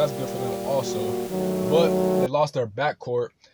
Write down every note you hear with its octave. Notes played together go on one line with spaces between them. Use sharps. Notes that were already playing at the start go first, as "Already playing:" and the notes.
Already playing: A#2 G3 A#3
G4
F#4
G2 D#3 F#3 A3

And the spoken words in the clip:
that's good for them also. But they lost their backcourt,